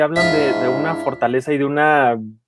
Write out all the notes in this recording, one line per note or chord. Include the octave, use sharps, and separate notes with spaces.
G#2 D4 E4 F4 E5 B6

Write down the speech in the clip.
hablan de, de una fortaleza y de una,